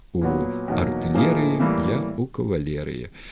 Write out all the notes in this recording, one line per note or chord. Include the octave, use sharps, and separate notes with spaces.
A#2 F#3 B3
E2 B2 F#3 A#3 D#4
A2 F3 A#3 D#4 G#4
A2 E3 G3 A#3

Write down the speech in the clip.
у артылерыі я у кавалерыі